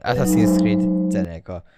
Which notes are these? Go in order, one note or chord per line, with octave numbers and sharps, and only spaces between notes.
B4
F#3
D#4
G#3
C5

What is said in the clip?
Assassin's Creed Cenega.